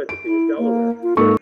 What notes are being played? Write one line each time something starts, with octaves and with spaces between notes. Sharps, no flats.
D7
E4
A#3
F4
G#2 A#3 A4 C#6